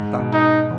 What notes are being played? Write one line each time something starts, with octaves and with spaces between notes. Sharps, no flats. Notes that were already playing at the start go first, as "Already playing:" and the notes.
Already playing: G#2
B2
D#4